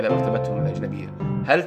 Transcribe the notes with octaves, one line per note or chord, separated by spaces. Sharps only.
C2 C4 F4 A4
G1 D2
F1 D2 G3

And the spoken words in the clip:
إلى مكتبتهم الأجنبية. هل